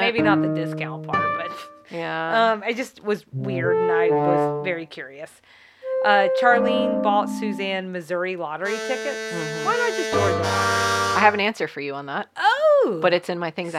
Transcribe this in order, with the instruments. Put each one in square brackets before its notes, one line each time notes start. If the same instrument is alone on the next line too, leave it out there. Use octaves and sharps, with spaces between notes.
[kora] D#3
D5
[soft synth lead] C3
A4
[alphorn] D3
[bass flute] C5
[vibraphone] G#3 C4 [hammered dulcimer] D4 D#5
[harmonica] A3
[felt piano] G2 D6
[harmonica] G3 A#3